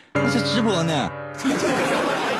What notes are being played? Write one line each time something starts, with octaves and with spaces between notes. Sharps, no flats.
G2 C#3 D5 F6 C7